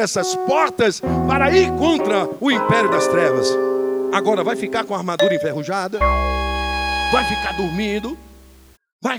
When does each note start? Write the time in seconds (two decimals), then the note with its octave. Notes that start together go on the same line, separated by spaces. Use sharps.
0.16 F#4
1.03 E2 C4 F#4
1.99 D#4 G4 C#5
2.51 D#3 G#3 C4 B4
2.88 C3 D5
5.19 D5
6.01 C2 D5 G#5 C#6 C7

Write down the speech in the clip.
essas portas para ir contra o império das trevas. Agora vai ficar com a armadura enferrujada? vai ficar dormindo, vai